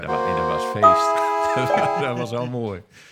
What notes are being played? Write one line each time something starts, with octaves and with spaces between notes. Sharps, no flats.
A#3 F#4 C5
E4 G#4 E5 D#6
D5 G5